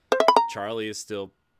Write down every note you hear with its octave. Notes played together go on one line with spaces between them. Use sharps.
C5
E5
B5
A#5